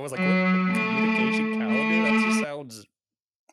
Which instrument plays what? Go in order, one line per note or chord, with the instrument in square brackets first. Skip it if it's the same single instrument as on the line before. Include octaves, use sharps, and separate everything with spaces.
[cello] F#3
A3
A3